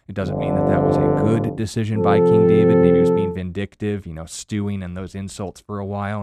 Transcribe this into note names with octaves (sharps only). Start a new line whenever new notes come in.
G1 F2 D3
C3 F3 C4 A4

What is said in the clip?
It doesn't mean that that was a good decision by King David. Maybe he was being vindictive, you know, stewing in those insults for a while.